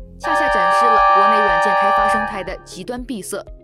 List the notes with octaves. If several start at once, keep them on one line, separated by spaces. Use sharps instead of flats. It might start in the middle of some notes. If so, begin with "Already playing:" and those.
D5 G5 G#5 A#5